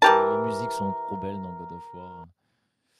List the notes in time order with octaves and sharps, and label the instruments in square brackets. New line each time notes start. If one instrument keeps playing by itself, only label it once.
[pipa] E3 G4 A5 [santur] A#4